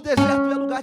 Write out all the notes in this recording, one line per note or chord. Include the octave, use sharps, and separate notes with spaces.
C#4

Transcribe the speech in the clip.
deserto é lugar